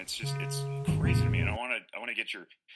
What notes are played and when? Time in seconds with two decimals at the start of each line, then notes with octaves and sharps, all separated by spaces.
0.23 C#3
0.88 G1 D#3 F#3
1.04 F2 A#2 C#3 B3
1.31 A1